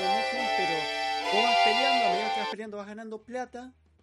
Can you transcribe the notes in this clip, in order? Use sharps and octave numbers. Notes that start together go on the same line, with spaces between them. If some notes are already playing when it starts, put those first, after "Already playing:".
Already playing: D4 G4 C5 E5 G5
D4 A4 E5 G5
G4 B4 F5 A5
D4 A4 C5 G5